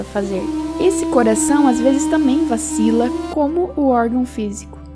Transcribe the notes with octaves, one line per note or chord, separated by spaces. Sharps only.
F#4
F4
E4
D#4
D#4
E4
D#4
D#4
E4
F4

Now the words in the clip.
a fazer. Esse coração às vezes também vacila, como o órgão físico.